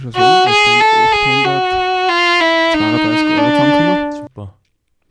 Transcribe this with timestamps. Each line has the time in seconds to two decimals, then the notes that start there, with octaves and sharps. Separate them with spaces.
0.16 F#4
0.49 G#4
0.80 A4
1.12 G#4
1.45 F#4
2.09 F4
2.40 E4
2.73 D#4
3.37 D4